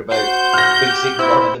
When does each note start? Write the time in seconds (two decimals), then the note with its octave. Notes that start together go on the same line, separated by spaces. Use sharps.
0.12 F#4 C5 G6
0.54 F6 A#6
0.86 G4
1.19 C4 E4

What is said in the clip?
about basic run of the